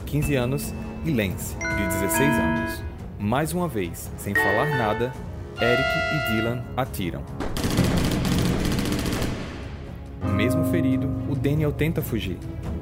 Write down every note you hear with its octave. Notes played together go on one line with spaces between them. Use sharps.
D3 A3 E7
E4 F#6 C7
A#3 G#6 D#7 G7
D#4 F#4 A4 A5 A#6
A5 F#6 A6
E5 F5
C2 F2 F3 G3
F#2 A#2 C4 D#4